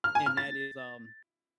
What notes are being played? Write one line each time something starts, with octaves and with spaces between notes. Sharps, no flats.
F6
G#5
F6
A6